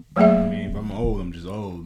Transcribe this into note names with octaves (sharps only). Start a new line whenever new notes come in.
F#3 A3 A#3 G#4 E5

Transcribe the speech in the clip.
I, I mean, if I'm old, I'm just old.